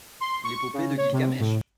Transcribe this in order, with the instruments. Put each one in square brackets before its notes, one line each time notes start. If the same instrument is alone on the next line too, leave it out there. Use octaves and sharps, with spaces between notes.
[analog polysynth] C6
C#6
C#3
C#5
C3
A2